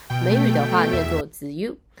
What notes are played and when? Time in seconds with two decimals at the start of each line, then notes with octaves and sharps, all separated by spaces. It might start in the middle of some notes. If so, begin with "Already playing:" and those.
0.10 B2 G5
0.30 A3
0.51 B2 G5
0.72 A3
0.93 E2 E5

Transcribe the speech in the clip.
梅雨的话念作梅雨。